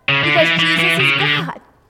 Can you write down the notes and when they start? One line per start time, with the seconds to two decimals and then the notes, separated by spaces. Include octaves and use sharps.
0.09 C#3
0.24 D3
0.39 E3
0.59 E3
0.79 E3
1.00 C#3
1.20 D3